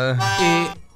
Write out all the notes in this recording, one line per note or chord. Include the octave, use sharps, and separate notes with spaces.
G3 G4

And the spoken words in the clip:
eh.